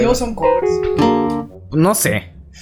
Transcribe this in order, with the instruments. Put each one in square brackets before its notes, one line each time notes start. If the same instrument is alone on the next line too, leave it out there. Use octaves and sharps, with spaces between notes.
[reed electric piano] B4 C5 A#5
F#4 G#4
[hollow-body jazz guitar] D3 A#3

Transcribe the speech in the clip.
luego son covers. No sé.